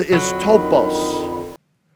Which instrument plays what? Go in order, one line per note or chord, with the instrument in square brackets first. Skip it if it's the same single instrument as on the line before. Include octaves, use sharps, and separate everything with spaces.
[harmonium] F2 D3 [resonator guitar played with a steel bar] F#3 [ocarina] B5
[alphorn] D#3